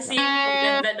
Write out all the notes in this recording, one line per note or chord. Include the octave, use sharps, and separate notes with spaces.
C#4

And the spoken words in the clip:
see that that